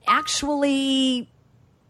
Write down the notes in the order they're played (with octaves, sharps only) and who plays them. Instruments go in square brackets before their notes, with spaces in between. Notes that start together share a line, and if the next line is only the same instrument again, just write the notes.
[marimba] D#6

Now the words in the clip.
actually